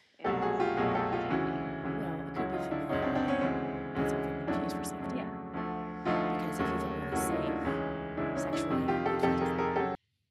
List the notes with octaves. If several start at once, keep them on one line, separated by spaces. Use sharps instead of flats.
C2 B2 F#3 A3 G4 A4
F#4 G#4
F4 G4
C2 B2 F#3 A3 F#4 G#4
G4 A4
F4 G4
D2 C#3 E3 E4 F#4
D2 C#3 E3
C#2 C#3 F#3 E4 F#4
D#4 F4
D4 E4
C#2 C#3 F#3 C#4 D#4
C4 D4
C4 D4
B3 C#4
D2 C#3 E3 G#3 C4
D2 C#3 E3 G#3
F2 C#3 F#3 A3 D4 E4
F2 C#3 F#3 A3
D2 D3 F3 A3
D2 D3 F3 A3 D#4 F4
D#2 C#3 F#3 A3
D#2 C#3 F#3 A3 E4 F#4
E4
D#4 F4
D4 E4
C#2 C#3 E3 G#3 C#4 D#4
C#2 C#3 E3 G#3 D4 E4
C#4 D#4
D4 E4
F2 C3 D#3
F4 G4
G4 A4
F2 C3 D#3 G4 A4
G#4 A#4
G#4 A#4
C#3 F#3 G4 A4